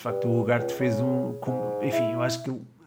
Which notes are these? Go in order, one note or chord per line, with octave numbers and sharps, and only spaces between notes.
G2
C#2
C#3
G#2
E4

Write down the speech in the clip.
facto o Ugarte fez um. Enfim, eu acho que ele